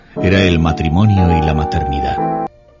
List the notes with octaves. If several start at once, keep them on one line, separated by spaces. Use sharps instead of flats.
D3 F#3 A3 C#4 E4 D#5
D#5
F#5
F#5
G5
G5
F#3 A#3 D4 F#4 G#5
G#5
G5
G5
E3 A3 C4 E4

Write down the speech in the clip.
era el matrimonio y la maternidad.